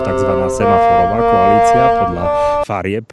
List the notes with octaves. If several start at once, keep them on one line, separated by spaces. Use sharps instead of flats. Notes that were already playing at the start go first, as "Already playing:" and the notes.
Already playing: C3
A#3
A#3
D4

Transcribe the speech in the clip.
tzv. semaforová koalícia podľa farieb